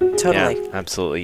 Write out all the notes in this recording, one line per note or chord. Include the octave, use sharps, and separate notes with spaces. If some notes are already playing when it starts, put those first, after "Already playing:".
F#4
G#4
F#4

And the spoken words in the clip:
Yeah, totally. Yeah, absolutely.